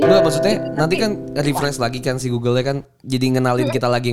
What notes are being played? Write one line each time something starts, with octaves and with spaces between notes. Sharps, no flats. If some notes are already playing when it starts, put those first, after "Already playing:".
C3 E3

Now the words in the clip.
Enggak maksudnya Tapi, nanti kan refresh lagi kan si Google kan jadi ngenalin kita lagi